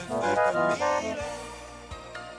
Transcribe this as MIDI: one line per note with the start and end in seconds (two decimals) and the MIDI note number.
0.09 0.22 46
0.09 0.22 57
0.09 0.22 59
0.22 0.34 43
0.22 0.34 54
0.22 0.34 65
0.22 0.34 71
0.22 0.34 80
0.22 0.34 84
0.36 0.49 71
0.36 0.49 75
0.36 0.49 77
0.36 0.49 80
0.54 0.73 52
0.54 0.73 59
0.54 0.73 65
0.54 0.73 75
0.54 0.73 89
0.81 0.98 72
0.81 0.98 74
0.81 0.98 78
0.81 0.98 81
0.81 0.98 82
1.00 1.13 41
1.00 1.13 57